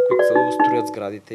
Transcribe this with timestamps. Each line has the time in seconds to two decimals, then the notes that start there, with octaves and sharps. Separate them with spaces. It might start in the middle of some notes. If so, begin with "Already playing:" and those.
Already playing: B4
0.11 F#4
0.19 D5
0.35 D#4
0.60 D#4